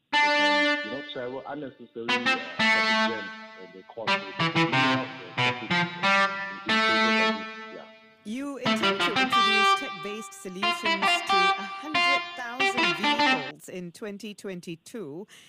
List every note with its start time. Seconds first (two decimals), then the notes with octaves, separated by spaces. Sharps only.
0.13 D4
2.10 B3
2.27 C4
2.60 A3
4.08 G3
4.40 E3
4.56 E3
4.73 C3
5.38 B2
5.71 F3
6.04 G3
6.69 A3
8.66 A3
8.83 G3
9.00 F3
9.16 C4
9.33 G4
10.64 F4
10.86 E4
11.03 G4
11.08 F4
11.30 G4
11.95 F4
12.60 G4
12.78 E4
12.83 F4
13.04 D4
13.19 D4
13.26 C4